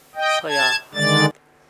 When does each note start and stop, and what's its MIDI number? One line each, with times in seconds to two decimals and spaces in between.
0.15 0.38 75
0.15 0.38 79
0.48 0.76 81
0.48 0.76 92
0.94 1.26 50
0.94 1.26 51
0.94 1.26 56
0.94 1.26 74
0.94 1.26 93